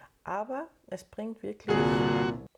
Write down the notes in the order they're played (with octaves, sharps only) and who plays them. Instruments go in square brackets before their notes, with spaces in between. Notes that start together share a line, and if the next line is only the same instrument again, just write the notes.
[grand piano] G1 G#4 [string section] C2 [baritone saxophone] A#2 [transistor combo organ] F#4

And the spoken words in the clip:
Aber es bringt wirklich